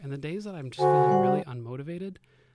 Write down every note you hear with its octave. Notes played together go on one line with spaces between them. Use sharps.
D3 F#4 C5 G#5
G3 C5 F#5